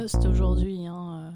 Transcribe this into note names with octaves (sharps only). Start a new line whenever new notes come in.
A#1